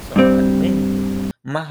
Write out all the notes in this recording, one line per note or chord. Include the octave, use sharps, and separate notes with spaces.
G2 G3 C4